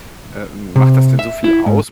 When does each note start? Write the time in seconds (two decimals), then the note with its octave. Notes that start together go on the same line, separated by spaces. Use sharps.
0.76 C3
1.19 E5
1.44 E4
1.66 G#2